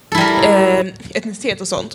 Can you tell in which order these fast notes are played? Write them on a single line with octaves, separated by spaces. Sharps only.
A4 E4 G3 A#4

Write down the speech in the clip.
eh, etnicitet och sånt.